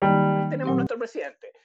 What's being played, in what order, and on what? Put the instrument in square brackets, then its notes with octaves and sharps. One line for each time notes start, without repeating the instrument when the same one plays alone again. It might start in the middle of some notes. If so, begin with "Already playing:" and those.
[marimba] D#3 F#3 A#3 D#4 [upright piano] G3
[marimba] A#2 F#3 C4 G4